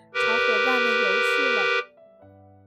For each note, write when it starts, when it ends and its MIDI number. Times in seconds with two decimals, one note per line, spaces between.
0.14 1.79 67
0.14 1.79 70
0.14 1.79 71